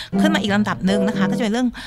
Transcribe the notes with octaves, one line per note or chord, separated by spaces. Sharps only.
F3 G3 E4 G4 C5 F5
A#2
B2 F#4 B4 E5
D#3 G3 A#3 B4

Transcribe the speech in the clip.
ขึ้นมาอีกลำดับหนึ่งนะคะ ก็จะเป็นเรื่อง